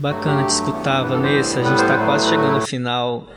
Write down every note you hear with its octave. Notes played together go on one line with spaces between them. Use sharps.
G2 F#3 A3 F#4
G4
G2 E3 B3
B4
A4
C5
A2 G3 B3
B4
C5
B4
A2 F#3 A3
B4
F#4
E4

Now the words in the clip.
bacana te escutar, Vanessa. A gente está quase chegando ao final